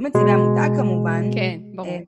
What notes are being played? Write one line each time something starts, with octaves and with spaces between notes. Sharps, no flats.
B2 G#3 F#4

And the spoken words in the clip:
מצבעי המותג כמובן. כן, ברור. אה,